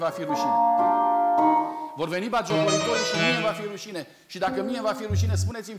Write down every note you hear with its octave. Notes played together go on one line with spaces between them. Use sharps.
C#5
A#3 D4
D4 F4 G4
D#3 D#4 B5 C#6
D#3
D#5
F#2
B4
E3
C4
F#2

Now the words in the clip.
va fi rușine. Vor veni batjocoritorii și mie îmi va fi rușine. Și dacă mie îmi va fi rușine, spuneți-mi